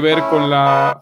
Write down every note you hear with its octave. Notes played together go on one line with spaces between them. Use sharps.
A3 C#4 E4
B4 D#5 F#5 A5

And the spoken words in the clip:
ver con la